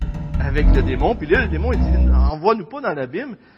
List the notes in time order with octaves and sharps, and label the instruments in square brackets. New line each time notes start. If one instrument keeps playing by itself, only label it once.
[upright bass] D3
D3
D1
F1
E4
G3
D2
B1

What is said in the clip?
avec le démon. Puis là, le démon, il dit, envoie-nous pas dans l'abîme.